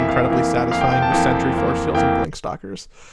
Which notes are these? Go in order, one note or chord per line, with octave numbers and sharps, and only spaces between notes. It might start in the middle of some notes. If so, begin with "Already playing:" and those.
Already playing: F2 E3 A#3 E5
F5
F2 E3 A#3
F2 E3 A#3 F5
G5
G5
A5
F2 E3 A#3
F2 E3 A#3
F2 E3 A#3 G5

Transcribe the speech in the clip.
incredibly satisfying with sentry force fields and blink stalkers